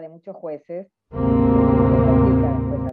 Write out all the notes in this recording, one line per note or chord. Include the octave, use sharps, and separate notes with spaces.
G#1 D2 C3 A#3 C4